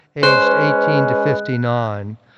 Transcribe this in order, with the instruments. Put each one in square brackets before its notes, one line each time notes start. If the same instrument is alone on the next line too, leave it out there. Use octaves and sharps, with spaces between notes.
[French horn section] G#3 B4 [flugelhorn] C#4 [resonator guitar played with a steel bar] C5 [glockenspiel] F#6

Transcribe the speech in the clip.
aged 18 to 59